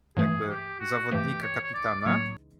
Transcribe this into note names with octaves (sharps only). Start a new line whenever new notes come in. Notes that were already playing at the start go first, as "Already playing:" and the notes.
G2 E3 A3 G#4
G4
F#4
G2 E3 A3 G4
C#5
C#5
D5
D5
A2 F#3 A#3 C#5